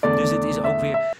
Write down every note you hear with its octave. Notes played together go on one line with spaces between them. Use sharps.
E2 D3 A3 D5
E5
E5